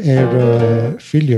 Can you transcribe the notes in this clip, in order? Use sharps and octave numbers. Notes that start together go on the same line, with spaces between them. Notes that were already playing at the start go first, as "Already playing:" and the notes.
D2 A#2 D3 F3 F4 D5
G#3 A#3 C#4
D3 D#3 A#3 A4 C#5 D5